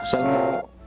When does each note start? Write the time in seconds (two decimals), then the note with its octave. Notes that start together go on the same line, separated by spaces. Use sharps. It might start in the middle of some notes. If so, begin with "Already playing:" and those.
Already playing: F5
0.18 A#2 F#3 A3